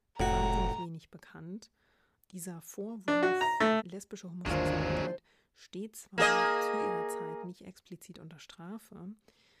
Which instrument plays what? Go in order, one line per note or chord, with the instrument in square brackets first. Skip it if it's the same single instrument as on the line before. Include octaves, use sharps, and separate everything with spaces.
[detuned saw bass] F1 [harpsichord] A2 F#4 [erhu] A#5
[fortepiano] D4
F#4
A#5
A3
[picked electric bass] G1 D#2 [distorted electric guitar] F#3 G#3 [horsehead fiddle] A#3 C5 [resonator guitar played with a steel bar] D4 F4
[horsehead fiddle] C5
[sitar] A#3 G#4 D#5